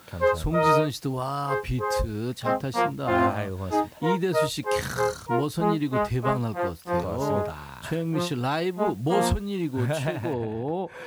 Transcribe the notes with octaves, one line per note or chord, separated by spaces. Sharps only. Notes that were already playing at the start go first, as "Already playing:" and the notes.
G#4 C5
A#4 D#5
G#4 C5
G#4 C5
G#3 C4
F3 A#3
C4 F4
D#4 G#4
F4 A#4
A#4 D#5
G#4 C5
G#4 C5
F4 A#4
G#3
G#3
G#3
F3
F3
G#3
F3
G#3
F3 A#3